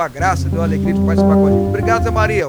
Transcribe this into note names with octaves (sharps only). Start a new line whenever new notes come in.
F2 C#3
G3
F2 G3
G3
G2 F4
G2
G2
F2 F4
E2
F2 C3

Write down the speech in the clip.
a graça, deu a alegria de participar com a gente. Obrigado, Zé Maria.